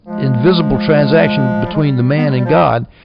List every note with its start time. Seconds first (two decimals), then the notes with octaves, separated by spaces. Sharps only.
0.05 F3 G#3
1.65 G3
1.72 G#3
1.79 G3
2.17 B3
2.27 G#3
2.36 G3
2.45 F3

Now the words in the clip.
invisible transaction between the man and God,